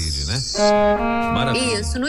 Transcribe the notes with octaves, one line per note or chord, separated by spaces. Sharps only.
G#3
A#3